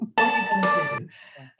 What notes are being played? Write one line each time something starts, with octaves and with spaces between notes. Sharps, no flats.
A5
D5